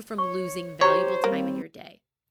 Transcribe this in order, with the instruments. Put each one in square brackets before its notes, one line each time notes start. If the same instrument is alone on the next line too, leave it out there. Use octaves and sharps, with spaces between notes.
[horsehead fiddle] C#5 [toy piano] C#6
[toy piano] F#4 A#5 C#6 [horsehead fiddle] G4 C5 [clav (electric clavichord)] C#5
[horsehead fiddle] G3 C4 [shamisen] A#3